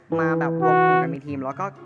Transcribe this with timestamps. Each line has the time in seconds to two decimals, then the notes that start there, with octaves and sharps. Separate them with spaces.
0.12 E3
0.62 F#4